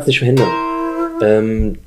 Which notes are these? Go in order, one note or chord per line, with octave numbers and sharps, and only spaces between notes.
E4 A#4 C5